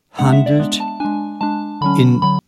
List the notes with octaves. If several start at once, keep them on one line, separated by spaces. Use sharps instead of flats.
G#3 B3 D4 F#5
E5
D5
G#3 B3 D4
A5
G#3 D4 G#5
G#3 D4 A5
D3 F#3 C#4 B5
D3 F#3 B5